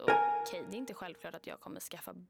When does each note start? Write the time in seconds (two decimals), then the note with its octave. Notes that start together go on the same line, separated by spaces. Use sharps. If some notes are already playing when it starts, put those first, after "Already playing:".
0.08 A#4 G#5